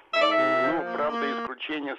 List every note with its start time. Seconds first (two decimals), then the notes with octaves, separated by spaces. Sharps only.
0.13 A3 E5
0.22 D5
0.31 E5
0.37 C3
0.62 F3
0.86 A#3
1.10 A#3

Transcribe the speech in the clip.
ну, правда, исключения